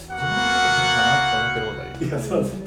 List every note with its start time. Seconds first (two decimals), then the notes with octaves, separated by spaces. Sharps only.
0.12 A#3 B3 F#4 F#5